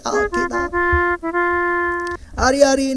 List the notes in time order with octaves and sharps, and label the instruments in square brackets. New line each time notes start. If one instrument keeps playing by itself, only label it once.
[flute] G#4
F4
F4
F4
E4
F4